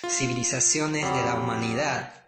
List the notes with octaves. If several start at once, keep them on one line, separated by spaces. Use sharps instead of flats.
F4
F2 F#3 G3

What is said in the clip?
civilizaciones de la humanidad,